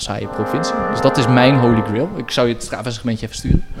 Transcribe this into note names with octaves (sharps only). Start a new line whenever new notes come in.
G#3 A#3 C4 D4 G#4 A4